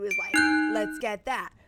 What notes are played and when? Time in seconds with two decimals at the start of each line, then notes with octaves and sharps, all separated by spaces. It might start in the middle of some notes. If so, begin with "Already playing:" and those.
0.11 D7
0.34 D#4 F#6 G6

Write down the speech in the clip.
was like, let's get that.